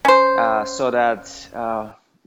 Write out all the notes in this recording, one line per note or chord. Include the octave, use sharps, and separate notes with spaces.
C#4 C5